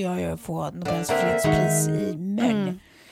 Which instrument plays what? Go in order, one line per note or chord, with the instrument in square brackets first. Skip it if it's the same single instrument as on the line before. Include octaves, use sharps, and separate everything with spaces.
[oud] D3 D5
[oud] D3 A#3 C4 [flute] E5
[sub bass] D#3 [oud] G#3 D#4 F#4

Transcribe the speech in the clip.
jag ju få Nobels fredspris i Möln.